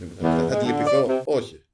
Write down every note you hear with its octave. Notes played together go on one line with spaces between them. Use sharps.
E2
G#3
D3
D5
C3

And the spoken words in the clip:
λύνουν τα λεφτά. Θα τη λυπηθώ; Όχι.